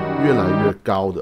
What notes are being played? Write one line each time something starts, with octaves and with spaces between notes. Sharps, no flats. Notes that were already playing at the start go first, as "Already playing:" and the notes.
Already playing: F#2 D#3 G3 F#4
G4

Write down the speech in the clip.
越来越高的。